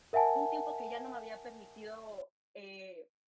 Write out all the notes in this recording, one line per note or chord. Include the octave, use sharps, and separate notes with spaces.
A#4 E5 F#5 G#5 A5